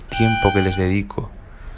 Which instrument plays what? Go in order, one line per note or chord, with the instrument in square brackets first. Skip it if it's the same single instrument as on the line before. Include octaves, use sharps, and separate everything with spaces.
[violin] G5 F#6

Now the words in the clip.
tiempo que les dedico.